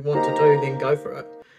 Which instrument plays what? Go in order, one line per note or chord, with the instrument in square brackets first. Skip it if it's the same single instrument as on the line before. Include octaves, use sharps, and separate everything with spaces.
[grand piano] A#3 D#4 G4 C5 D#5 [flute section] A#5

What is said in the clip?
want to do, then go for it.